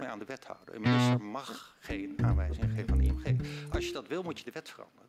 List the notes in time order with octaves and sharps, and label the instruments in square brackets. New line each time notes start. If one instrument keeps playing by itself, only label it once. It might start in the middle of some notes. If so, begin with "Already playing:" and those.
[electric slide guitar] B2
[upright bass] D4
A#1
D2
A2
C2
D#4
C3
D3
F4